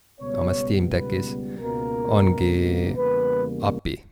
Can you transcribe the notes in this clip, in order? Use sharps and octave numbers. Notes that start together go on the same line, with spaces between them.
C#2 B2 G3 B3 C#5
B4
C#2 B2 A#3 A#4
E2 C#3 G3 A#3 B4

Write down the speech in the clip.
oma Steam Deckis, ongi API,